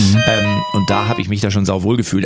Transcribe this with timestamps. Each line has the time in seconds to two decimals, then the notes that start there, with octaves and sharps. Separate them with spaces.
0.15 D#5 G6
0.47 B5
0.89 F4